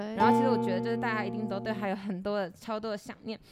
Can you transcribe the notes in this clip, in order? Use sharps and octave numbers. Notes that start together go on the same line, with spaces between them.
B2 A#3 A5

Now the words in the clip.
然后其实我觉得就是大家一定都对他有很多的超多的想念。